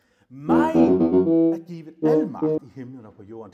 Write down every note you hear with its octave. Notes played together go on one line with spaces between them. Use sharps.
E2
E2
F#2
E2
F#2
E3
D#3
D#3